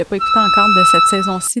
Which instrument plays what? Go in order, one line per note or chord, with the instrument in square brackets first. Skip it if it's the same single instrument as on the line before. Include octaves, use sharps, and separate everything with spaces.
[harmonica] E6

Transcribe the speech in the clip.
l'as pas écouté encore de cette saison-ci,